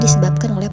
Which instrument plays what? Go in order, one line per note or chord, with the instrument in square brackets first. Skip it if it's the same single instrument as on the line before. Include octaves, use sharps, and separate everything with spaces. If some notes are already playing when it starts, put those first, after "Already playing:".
Already playing: [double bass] D3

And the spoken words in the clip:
disebabkan oleh